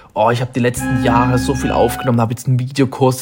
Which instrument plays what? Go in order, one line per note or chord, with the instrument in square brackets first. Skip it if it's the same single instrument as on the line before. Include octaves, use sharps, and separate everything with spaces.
[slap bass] C2 [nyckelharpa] C4 G#5
[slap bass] C#2 C3 G3 [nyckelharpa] G#5
[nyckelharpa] F#5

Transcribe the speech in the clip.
oh, ich habe die letzten Jahre so viel aufgenommen, habe jetzt einen Videokurs.